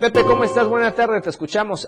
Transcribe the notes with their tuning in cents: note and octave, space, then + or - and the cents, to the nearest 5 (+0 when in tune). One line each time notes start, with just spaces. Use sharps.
F#4 +45 C5 +20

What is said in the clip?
Pepe, ¿cómo estás? Buenas tardes, te escuchamos.